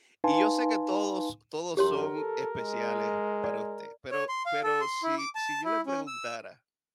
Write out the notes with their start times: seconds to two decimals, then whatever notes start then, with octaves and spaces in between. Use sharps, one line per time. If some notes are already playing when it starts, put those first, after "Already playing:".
0.24 D#4 B4 F5 G#5 A5 C6
1.77 F#2 G4 A#4 C#5 C6
2.14 A4
2.57 G#3
3.44 D5
4.12 C#5
4.29 C6
4.46 F5
4.64 A4
4.81 C6
5.03 E4
5.18 D6
5.35 A5
5.64 E4
5.86 C#4
6.07 E6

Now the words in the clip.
Y yo sé que todos, todos son especiales para usted, pero, pero si, si yo le preguntara,